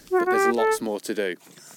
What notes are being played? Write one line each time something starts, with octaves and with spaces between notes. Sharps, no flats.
F#4
F4
F#4
G4
A4